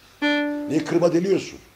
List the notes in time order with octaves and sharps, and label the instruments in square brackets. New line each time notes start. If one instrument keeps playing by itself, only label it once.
[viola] D4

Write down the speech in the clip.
Niye kırma deliyorsun?